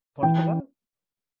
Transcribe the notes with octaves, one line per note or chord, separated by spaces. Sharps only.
E3 G5